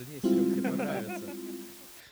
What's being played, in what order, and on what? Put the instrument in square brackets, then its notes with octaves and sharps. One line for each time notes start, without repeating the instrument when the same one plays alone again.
[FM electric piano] G3 G#3 C4 E4 F4